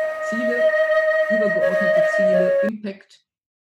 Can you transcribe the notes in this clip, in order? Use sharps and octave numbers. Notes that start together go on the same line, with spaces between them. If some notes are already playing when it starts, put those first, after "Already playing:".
Already playing: D#5
C#5
D#5
E5
D#5
C#5